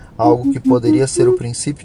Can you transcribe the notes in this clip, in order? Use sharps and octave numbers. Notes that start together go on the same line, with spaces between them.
D#4
C#4
C4
D#4
F4
F#4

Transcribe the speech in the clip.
a algo que poderia ser o princípio